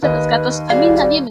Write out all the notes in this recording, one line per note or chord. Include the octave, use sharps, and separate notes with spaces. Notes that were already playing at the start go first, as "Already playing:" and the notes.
D#2 B4 D#5
G3 F#4 G#4 D5 F5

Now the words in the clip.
de los gatos a mí nadie me